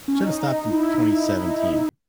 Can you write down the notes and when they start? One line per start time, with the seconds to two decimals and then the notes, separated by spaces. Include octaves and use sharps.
0.08 C#4
0.20 D#4
0.71 E4